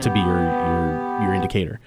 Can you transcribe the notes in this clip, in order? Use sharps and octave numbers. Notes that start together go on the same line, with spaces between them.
B3 G4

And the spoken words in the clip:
to be your your your indicator.